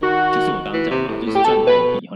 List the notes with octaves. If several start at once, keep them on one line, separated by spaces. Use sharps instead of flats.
D#3 F#4
E3
C3
A2
A2
G4
B2 A4
B4